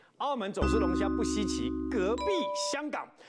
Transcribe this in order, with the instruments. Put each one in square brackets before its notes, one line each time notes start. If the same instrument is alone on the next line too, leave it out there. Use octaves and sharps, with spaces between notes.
[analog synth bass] C#2 [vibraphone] C4 D#4 F#4
[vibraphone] D5 B5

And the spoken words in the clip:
澳门走私龙虾不稀奇，隔壁香港，